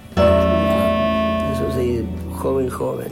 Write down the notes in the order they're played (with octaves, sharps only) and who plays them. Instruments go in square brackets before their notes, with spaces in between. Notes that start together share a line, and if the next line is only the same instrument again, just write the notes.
[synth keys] A1 E2 F#3 [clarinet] A3 [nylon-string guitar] F#4 D5 E5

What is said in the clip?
Qué grande. Eso sí, joven, joven.